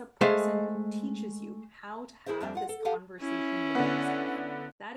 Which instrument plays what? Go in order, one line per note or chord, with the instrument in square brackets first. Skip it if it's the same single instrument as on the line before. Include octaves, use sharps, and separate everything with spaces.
[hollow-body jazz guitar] G#3 A3 C5 D#5 F5
[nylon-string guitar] E4 G#4 A#4 C5 E5
F2 F3 G3 C4 D4 E5
F4 F#5
A4
G4 F5 F#5 G#5 A5
[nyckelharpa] C#4 E4
[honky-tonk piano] D3 B3